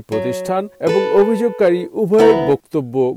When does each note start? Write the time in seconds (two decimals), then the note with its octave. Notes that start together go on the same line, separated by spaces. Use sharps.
0.12 F#3
0.87 A4 B4
2.18 D2 B3 E4 B4 A#5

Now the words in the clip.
প্রতিষ্ঠান এবং অভিযোগকারী উভয়ের বক্তব্য